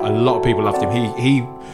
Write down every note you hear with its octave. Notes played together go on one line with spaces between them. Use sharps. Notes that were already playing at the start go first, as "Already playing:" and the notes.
Already playing: F#3 E4 D5 E5 G5
A3
C4 D5 F#5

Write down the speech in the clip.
A lot of people loved him. He he